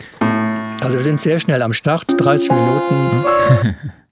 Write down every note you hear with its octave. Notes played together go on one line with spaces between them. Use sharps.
A2
C#4 F4
F4 C5 G#5
C#5 D5 E6